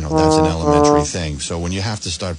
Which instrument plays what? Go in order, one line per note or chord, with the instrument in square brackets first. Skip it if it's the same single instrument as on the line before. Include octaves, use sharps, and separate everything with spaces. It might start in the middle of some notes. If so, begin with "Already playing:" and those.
[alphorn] D#3
D3